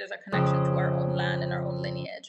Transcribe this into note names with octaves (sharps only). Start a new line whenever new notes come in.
F2 C#3